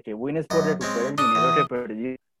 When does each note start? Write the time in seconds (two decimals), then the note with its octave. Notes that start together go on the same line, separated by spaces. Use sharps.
0.50 F#2 D#5
0.81 G#3 C4 C#4
1.18 D4 D#6
1.35 E2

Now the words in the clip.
que Winsport recupere el dinero que perdió